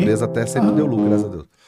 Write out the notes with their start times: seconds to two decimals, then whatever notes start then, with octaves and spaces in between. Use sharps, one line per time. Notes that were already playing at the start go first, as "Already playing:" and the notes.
Already playing: C3 E3 C4
0.62 G#2
0.97 G#2